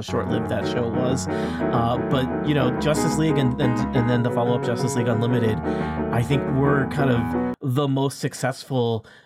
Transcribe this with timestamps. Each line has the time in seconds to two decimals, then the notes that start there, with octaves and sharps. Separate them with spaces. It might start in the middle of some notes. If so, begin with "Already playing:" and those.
0.08 F#2
0.26 D#3 F#3 A3
0.42 F#2
0.60 D#3 F#3 A3
0.76 F#2
0.93 D#3 F#3 A3
1.09 F#2
1.26 D#3 F#3 A3
1.43 E2
1.60 D#3 F#3 A3 E4
1.77 E2
1.94 D#3 F#3 A3 E4
2.10 E2
2.27 D#3 F#3 A3 E4
2.45 E2
2.61 D#3 F#3 A3 E4
2.77 C#2
2.95 B2 G#3 D#4 G#4
3.11 C#2
3.28 B2 G#3 D#4 G#4
3.44 C#2
3.62 B2 G#3 D#4 G#4
3.79 C#2
3.95 B2 G#3 D#4 G#4
4.13 C#3
4.29 F#3 B3
4.46 C#3
4.62 F#3 B3
4.79 C#3
4.96 F#3 B3
5.13 C#3
5.30 F#3 B3
5.47 D#2
5.63 D#3 F#3 A3
5.81 D#2
5.97 D#3 F#3 A3
6.14 D#2
6.30 D#3 F#3 A3
6.47 D#2
6.64 D#3 F#3 A3
6.81 E2
6.97 B2 F#3 B3 F#4
7.14 E2
7.31 B2 F#3 B3 F#4